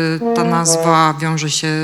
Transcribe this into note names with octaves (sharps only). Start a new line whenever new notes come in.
A#3
E3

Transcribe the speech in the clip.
Ta nazwa wiąże się